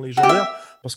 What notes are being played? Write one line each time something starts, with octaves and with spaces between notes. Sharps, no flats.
F#4
G4
E5